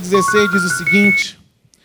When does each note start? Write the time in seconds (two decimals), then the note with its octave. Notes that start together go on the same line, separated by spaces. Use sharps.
0.14 C#6
0.28 F#6
0.36 F6
0.53 F6
0.70 F#6
0.87 C#7
1.04 C#7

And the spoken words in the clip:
16 diz o seguinte: